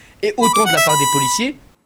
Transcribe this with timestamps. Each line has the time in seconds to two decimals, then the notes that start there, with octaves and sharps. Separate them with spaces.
0.42 B5
0.54 D6
0.65 F#5
0.77 E5
0.88 B5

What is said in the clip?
et autant de la part des policiers,